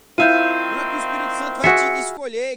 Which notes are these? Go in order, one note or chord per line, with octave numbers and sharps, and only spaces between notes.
D#3 C4 E4 F4 G6 D#7
F#4 G#4 E5 C#7